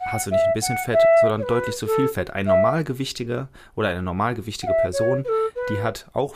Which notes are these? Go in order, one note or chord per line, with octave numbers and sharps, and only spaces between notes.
F#5
E5
F#5
E5
C#5
B4
A4
E5
F#5
E5
C#5
B4
A4
B4